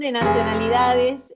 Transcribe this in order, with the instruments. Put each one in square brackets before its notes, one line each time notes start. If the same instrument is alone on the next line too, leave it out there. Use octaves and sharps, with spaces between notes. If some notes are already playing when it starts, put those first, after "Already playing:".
[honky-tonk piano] F1 G#4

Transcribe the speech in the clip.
de nacionalidades,